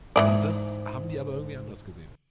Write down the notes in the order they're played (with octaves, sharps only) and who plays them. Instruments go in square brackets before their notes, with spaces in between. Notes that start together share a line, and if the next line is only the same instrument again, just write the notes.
[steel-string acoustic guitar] G#2 [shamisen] E3 A3 D5